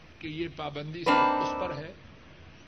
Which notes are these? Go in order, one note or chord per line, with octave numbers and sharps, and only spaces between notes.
A#3 C4 D4 D#4 B4